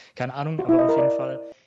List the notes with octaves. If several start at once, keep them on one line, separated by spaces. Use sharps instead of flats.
F#4
E4
D#5
A#4
D5